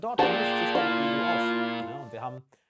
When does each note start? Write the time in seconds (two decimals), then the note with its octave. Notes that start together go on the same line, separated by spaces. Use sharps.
0.19 A#2 A#3 G#4 D5 F#5 G5 A5
0.75 E4 F4 E6